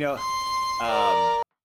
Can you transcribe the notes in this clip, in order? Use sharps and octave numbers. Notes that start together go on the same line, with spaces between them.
C6
A#4 D5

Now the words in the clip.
know, um,